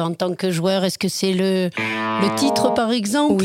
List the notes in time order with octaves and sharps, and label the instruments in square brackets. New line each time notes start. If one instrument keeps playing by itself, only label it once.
[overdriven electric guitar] A2
[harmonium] G#3 A#3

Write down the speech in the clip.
en tant que joueur? Est-ce que c'est le, le titre, par exemple?